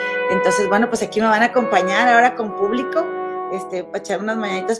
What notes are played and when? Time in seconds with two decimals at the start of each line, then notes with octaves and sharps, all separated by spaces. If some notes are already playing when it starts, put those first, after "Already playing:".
Already playing: G#2 F#3 B4
0.62 G#2 D#3 F#3
1.54 G#2 E3 C#5
2.46 G#2 D#3 F#3 F#4
3.39 G#2 E3
4.31 G#2 D#3 F#3 F#4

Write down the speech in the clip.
Entonces, bueno, pues aquí me van a acompañar ahora con público, este, para echar unas mañanitas